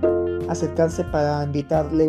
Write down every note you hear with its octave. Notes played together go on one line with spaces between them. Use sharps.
F4 A4 D#5